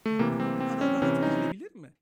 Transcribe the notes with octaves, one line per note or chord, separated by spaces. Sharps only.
A3
C3 E3 A#3
C4
C4
C#4
C3 E3 C#4
D#4